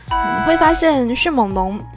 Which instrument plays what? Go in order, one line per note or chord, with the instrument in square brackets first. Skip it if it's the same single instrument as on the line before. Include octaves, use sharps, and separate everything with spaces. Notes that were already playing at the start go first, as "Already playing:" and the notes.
[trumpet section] E4 F#5 [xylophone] B5